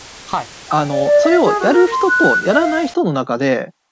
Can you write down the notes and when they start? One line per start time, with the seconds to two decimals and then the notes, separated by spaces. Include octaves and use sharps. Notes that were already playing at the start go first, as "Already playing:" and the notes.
0.69 G5
0.91 D5
1.04 D5
1.23 E5
1.44 G#4
1.60 F#4
1.72 A#4
1.91 C6
2.08 F#6
2.48 E5
2.63 F5